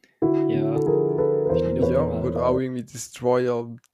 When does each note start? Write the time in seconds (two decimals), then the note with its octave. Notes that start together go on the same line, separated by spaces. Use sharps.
0.22 D3 E4 F#4
0.54 D3
0.75 A4
0.86 F3 G#4 A#4
1.18 F3 A4 B4
1.45 B4
1.49 E2 A#4 C5
1.81 E2 B4 C#5
2.14 E2
2.36 D5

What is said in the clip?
ja, ist nicht Ja, optimal. oder auch irgendwie Destroyer